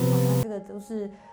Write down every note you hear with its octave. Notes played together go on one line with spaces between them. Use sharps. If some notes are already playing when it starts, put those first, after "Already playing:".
Already playing: C3 F3 B3